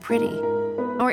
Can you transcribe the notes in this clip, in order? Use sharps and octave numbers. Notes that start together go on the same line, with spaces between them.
G#2 A#4
A#4
G#2 A#4
B3 B4